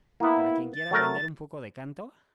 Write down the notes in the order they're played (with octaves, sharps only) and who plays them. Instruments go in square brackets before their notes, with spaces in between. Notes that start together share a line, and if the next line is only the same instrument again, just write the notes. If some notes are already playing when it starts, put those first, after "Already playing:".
[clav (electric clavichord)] A#3 B3 [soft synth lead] E4
[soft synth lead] A6
[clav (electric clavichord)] F#3 A3 A#4